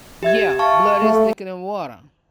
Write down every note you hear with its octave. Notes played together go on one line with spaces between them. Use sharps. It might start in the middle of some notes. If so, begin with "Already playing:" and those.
G4 E5 G#6
F5 A5 C#6
A3